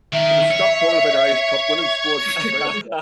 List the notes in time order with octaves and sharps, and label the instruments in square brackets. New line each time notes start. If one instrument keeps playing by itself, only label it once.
[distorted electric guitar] D#3 A#4 [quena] E5
[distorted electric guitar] C#5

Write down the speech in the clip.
Could we stop talking about Irish Cup winning squad?